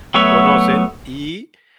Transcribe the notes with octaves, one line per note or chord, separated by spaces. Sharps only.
F#3 A3 B3 C#5 E5